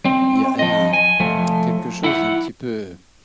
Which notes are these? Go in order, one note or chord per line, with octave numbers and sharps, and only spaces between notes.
C4
F3 D#5
G#5
F3 A3
E4 F#5